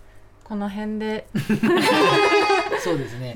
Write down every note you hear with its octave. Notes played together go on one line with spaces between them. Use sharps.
A4
G4
C5
G#4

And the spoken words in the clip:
この辺で。そうですね。